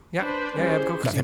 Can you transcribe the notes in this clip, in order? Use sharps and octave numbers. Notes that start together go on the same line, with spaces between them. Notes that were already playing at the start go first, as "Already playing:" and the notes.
D4 B4 C5
G3 C#4 E4 G#4 C5